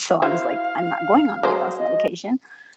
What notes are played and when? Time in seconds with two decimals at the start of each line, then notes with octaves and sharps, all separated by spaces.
0.22 E4 F#4 C5 F5
1.43 F#3 G#3 C5
1.79 D#5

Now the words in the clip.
So I was like, I'm not going on weight loss medication,